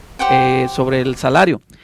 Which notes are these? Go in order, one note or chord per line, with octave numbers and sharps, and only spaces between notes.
G4 C5 F#5 G5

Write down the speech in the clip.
eh, sobre el salario.